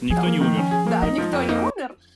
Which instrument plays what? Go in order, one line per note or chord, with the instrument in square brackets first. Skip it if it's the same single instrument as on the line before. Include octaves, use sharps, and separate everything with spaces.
[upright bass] F3 [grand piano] G#4
[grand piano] A#3
D#3
C#4
G#4
A#3
[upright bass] C#4 [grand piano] D#4
[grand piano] F3
F2
[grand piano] A#3 [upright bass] D#4